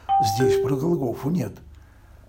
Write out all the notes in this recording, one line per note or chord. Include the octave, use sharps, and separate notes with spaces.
G5
G4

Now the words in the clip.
Здесь про Голгофу нет–